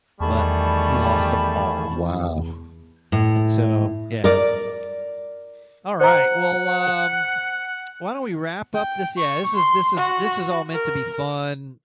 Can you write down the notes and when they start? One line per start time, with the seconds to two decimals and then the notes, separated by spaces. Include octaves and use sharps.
0.20 E2 D#3 G3 A3 G#4 A5 B5 C#6
3.12 A2
4.24 A#4 D5
6.01 C5 F#5 A#5
8.74 G5
9.17 C#6
9.55 C6
9.97 F#4
10.74 A#4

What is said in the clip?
but he lost them all. Wow. And so, yeah. All right. Well, um, why don't we wrap up this? Yeah, this is this is this is all meant to be fun.